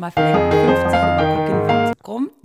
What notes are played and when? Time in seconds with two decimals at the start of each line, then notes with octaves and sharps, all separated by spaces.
0.17 D#3 F5
0.34 F2 G#4
0.51 D#3 G#4
0.67 F2 C5
0.85 F2
0.93 F5
1.02 F2
1.19 D#3 G5
1.36 D#3
1.52 G#2
1.69 A#3 F5